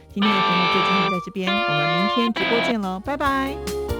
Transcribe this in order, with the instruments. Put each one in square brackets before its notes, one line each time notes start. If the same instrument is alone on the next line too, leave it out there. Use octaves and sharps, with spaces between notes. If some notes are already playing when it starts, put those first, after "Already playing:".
[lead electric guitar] G3 A4 [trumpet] D6
[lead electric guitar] F4 [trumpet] D5
[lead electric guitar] F2 E4 [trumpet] D#4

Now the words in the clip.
今天的节目就进行在这边，我们明天直播见喽，拜拜。